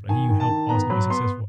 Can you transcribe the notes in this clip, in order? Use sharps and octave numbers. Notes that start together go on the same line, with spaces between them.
D#3 G#5
D#3
A5
D#3
B3 A#5
F#3 B5
B3 C6